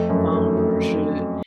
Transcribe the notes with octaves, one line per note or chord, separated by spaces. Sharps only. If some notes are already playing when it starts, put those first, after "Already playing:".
Already playing: F2 A3
F#2
A3
A3